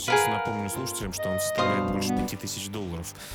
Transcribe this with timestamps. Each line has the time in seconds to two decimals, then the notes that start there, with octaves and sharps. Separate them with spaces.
0.08 G#4 A#4 B4 F5 F#5
0.72 F4
1.19 D#5
1.58 G2 B2 C5 F5 D#6
2.08 B3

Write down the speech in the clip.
сейчас напомню слушателям, что он составляет больше 5000 долларов.